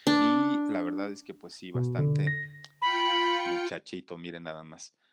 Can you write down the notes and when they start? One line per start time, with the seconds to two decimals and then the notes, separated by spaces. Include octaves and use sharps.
0.07 D4
1.75 B2
1.99 D3
2.27 A#6
2.82 F4 G5 B5 C#7